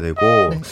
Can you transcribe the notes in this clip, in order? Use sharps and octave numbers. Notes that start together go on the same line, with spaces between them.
D#5